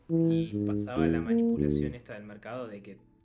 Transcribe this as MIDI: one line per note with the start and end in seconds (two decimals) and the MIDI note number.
0.10 0.41 52
0.51 0.83 44
0.96 1.19 40
1.27 1.56 58
1.57 1.86 38